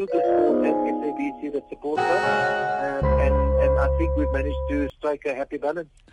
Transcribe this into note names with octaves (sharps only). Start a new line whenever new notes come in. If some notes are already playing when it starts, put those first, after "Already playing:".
B4 C#5 F5
F4 D5 D#5 F5
B3 D#4 G#4 C5
G#5
C4 F#4 G#4 A#4
C#3 G#3 C#4
C#2 C5 B5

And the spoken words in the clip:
Sport and SABC that supports us. Um, and and I think we've managed to strike a happy balance.